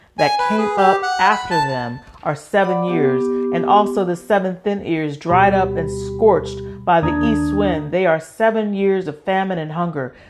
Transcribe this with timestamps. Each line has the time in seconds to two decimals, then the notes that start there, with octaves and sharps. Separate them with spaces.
0.19 G#5
0.39 B4
0.58 G#4
0.77 G4
1.03 F#5
1.32 B5
1.51 A5
2.63 D5 F#5 B5 D6
2.88 B3 G4 D6
5.29 D2 B2 G3 G4 B5
7.02 D#2 D#3 D4 A#5 D#6 G#6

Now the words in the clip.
that came up after them are seven years, and also the seven thin ears dried up and scorched by the east wind. They are seven years of famine and hunger.